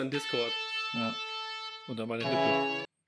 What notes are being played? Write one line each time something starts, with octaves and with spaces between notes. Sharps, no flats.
A4
C#3 E3 C#5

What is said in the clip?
an Discord. Ja, unter meine Nippel.